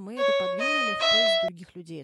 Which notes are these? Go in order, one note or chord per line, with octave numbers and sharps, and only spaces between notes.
C#5
D#5
E5